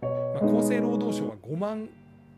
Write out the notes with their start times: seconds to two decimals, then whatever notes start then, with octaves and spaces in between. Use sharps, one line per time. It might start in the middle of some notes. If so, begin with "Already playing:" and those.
0.02 B2 C#5
0.41 G#3 B3 D#4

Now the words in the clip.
まあ、厚生労働省は5万